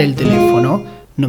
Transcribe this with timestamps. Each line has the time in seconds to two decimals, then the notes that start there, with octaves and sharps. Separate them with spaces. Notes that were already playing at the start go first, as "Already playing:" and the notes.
0.17 D#3
0.25 G#3
0.33 F4